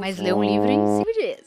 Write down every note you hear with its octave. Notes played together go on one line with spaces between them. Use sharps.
G#2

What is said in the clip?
Mas lê um livro em cinco dias.